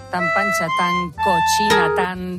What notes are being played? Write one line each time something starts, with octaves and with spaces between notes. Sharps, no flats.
E5
C6
A5
G#4 A#4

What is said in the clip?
tan pancha, tan cochina, tan